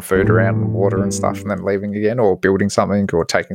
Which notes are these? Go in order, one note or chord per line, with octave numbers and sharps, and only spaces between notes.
G2
A2
G2